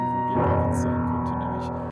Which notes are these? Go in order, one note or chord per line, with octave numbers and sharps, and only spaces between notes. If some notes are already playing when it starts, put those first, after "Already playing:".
Already playing: B2 A#5
F#1 E2 B2